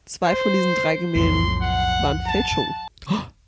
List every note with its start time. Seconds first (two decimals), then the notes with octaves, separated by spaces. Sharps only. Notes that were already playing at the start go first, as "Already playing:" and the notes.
0.24 C5
1.15 B1 F2 A2 C6
1.62 F#5
2.27 A5